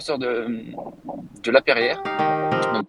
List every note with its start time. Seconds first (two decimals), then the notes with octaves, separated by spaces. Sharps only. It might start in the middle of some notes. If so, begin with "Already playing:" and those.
1.81 G4
2.05 D#4 G4 F5
2.19 D#3 G4 G5
2.51 F3 C4 G4 A#4